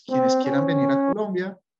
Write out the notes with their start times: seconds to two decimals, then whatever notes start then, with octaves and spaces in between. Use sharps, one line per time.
0.10 C4
0.45 C#4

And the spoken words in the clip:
quienes quieran venir a Colombia